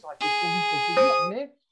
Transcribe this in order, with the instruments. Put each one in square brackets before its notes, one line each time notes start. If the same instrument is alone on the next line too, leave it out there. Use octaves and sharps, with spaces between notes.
[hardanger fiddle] G#4
[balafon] C5 [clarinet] D#6